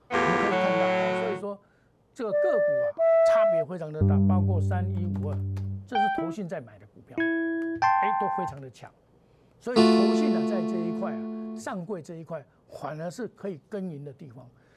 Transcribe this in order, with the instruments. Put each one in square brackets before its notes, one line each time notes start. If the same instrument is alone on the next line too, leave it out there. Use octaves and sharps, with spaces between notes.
[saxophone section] E2 A2 B3 F4 G4
A2 F#3
[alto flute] D5
E5
[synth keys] G2
G5
E4
[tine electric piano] E4 G#6
G5 A5 C6
[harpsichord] A3 F4 F#4